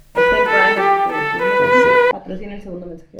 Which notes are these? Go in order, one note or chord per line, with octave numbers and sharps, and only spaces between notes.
B4
A4
G4
A4
B4